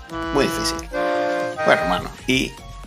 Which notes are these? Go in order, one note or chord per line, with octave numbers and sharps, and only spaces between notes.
E3
D4 F4 C5
D#5 G5